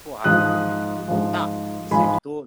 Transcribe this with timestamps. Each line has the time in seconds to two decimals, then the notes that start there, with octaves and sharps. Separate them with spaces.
0.24 G#2 F3 D#6 F#6
1.08 G#2 F3
1.91 G#2 F3 G#5 B5